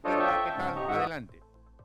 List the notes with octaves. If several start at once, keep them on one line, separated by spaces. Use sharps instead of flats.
D4 F4 A4 C5 C#5 D#5
E5 G5 A5 C#6
G#2 C#3
G4 D#5 A#5 C#6
G#2 F#4 D#5 E5 F#5